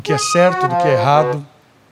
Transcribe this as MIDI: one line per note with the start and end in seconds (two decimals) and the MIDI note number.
0.08 0.19 68
0.20 0.47 87
0.48 0.66 66
0.67 1.04 53
1.11 1.32 47